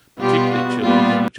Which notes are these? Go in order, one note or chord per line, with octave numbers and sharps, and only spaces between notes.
B2 G3 B3 F4 G4
F#4
A#2 G3 B3 F4